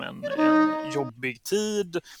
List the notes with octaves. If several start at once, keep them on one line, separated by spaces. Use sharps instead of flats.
D5
C#5
D#4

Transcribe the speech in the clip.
en, en jobbig tid.